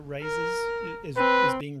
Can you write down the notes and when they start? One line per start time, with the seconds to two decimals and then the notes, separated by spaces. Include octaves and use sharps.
0.22 A#4
1.17 C4 B4